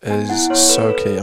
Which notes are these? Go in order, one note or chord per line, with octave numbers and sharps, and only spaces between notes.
B3 G#5
E4 F#5
B3 C#5
A4 B4
A4 B4